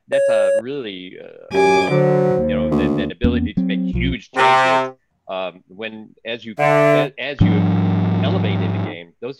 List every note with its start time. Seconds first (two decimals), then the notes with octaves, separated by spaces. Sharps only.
0.13 C#5
1.53 F#2 G4 G#5 D6
1.91 D3 F#3 C5
2.36 D#2
2.71 D2
3.24 E2 A#3 B3 C#4
3.57 F#3 C4
3.93 B1 F3
4.36 C3
6.59 D3 E5
7.40 G#2 F3 G3 D4